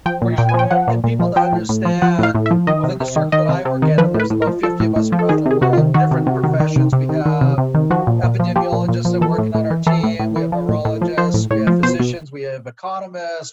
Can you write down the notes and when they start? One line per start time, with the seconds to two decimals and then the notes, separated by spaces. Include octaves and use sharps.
0.06 F3 G5
0.22 A#2
0.38 A#2 G5
0.49 G#5
0.54 F3
0.59 G5
0.71 F3 F#5
0.88 A#2
1.04 A#2
1.20 F3
1.36 F3 G5
1.52 A2
1.69 A2
1.85 F3
2.02 F3 F#5
2.18 A2 F5
2.35 A2
2.46 E5
2.51 F3
2.67 D#3 D#5
2.84 C3
3.00 C3
3.16 D#3
3.32 D#3 D#5
3.49 C3
3.65 C3
3.82 D#3
3.98 F3 B4
4.14 A2
4.20 B4
4.30 A2
4.42 A#4
4.47 F3
4.63 F3 A4
4.80 A2
4.96 A2
5.12 F3
5.19 A4
5.29 D#3 G#4
5.46 C3
5.51 G#4
5.61 C3 F#4
5.73 F4
5.78 D#3
5.94 D#3 F#4
6.11 C3
6.27 C3
6.44 D#3
6.60 D#3
6.76 C3
6.93 C3
7.09 D#3
7.25 D#3
7.41 C3
7.58 C3
7.74 D#3
7.90 F3 F#4
8.07 A#2
8.24 A#2
8.40 F3
8.56 F3 G4
8.72 A#2
8.89 A#2
9.05 F3
9.21 E3 A4
9.38 A2
9.55 A2
9.70 E3
9.87 E3 A4
10.03 A2
10.19 A2
10.36 E3
10.52 F3
10.69 A2
10.85 A2
11.01 F3
11.18 F3 C5
11.34 A2
11.51 A2 C#5
11.67 F3
11.83 B2 C5
12.00 B2